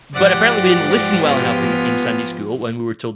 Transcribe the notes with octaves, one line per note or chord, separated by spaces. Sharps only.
G#2 F3 G4 D5 F#5
B3 F4 G#5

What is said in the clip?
but apparently we didn't listen well enough in, in Sunday school when we were told